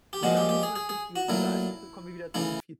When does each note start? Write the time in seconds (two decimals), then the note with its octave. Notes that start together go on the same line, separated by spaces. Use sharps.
0.13 G4
0.23 A#2 F3 G#3 F#4
0.37 G4
0.49 G4
0.63 G#4
0.76 G#4
0.89 G#4
1.16 F#4
1.29 A#2 F#3 A3 E4
2.34 C#3 E3 A3 E4